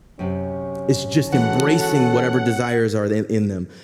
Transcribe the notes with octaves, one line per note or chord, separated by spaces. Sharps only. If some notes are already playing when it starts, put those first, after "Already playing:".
F#2 C3 C#4
E3 G#3 F#4 A4 F#5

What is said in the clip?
It's just embracing whatever desires are in them.